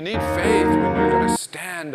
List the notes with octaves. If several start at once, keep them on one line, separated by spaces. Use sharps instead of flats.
D#2
D#3 F#3 A#3
D#2
D#3 F#3 A#3